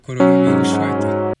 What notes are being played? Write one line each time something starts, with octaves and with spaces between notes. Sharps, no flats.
F#3 C#4
G#2
G#2
G#2